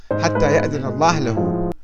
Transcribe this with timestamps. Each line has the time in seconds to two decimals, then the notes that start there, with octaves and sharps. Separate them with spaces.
0.11 G#2 C5
0.35 G#3 B4
0.60 B2
0.86 G#3
1.12 A2
1.37 F3 G#3